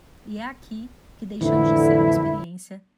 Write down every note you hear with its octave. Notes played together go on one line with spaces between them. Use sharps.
F2 A2 D3 E3 E4